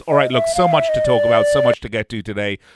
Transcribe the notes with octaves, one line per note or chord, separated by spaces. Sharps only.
D#5
E5
F5
E5
D#5
D5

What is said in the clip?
All right, look, so much to talk about, so much to get to today.